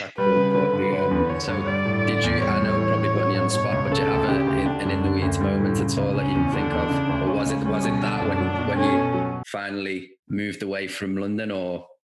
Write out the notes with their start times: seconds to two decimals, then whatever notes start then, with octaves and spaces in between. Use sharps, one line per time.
0.17 G3 B4
0.36 C#3
0.54 D3 B4
0.73 G2
0.92 D3
1.11 E2
1.30 D3 C#5
1.48 G2
1.66 G3 D5
1.85 A2
2.05 D3
2.23 E2
2.42 G3 C#5
2.61 A2
2.80 E3
2.97 A2
3.16 F#3
3.35 G2
3.54 B2 C#5
3.72 C#2
3.91 C#3 A4
4.10 D2
4.28 C#3 G4
4.47 D2
4.66 D3 D4
4.85 F#2
5.03 D3
5.22 D2
5.41 G3
5.60 A2
5.77 C#3
5.97 C#2
6.15 C#3 C#4
6.35 E2
6.53 D3 D4
6.72 E2
6.90 C#3
7.09 D2
7.27 C#3 C#4
7.46 C#2
7.65 G3 C#4
7.83 B2
8.02 D3 D4
8.22 F#2
8.40 F#3
8.58 B2
8.77 A3 C#4
8.95 B2
9.14 F#3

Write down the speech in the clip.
Actually, but the um, so did you? I know probably putting you on the spot, but do you have a an in the weeds moment at all that you can think of, or was it was it that when when you finally moved away from London, or?